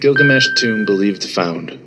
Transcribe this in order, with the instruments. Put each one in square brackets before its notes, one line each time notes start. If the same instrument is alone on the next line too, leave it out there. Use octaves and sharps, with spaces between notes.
[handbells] G6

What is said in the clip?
Gilgamesh tomb believed found.